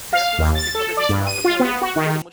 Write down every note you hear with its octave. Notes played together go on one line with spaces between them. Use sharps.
F5
D#2
A6
A4
D5
G2
D#7
F4
B3
F#4
D#3